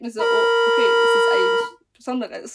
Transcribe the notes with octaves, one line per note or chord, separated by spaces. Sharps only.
A#4 B5